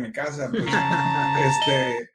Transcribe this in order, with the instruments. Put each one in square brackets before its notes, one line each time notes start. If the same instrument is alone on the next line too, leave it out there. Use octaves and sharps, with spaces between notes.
[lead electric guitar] C#3 [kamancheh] A5 A#5
[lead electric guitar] D#5